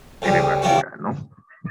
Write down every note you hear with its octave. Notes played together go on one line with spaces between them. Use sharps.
D2 C#3 G3
C#3 E3 G3 B3 F#4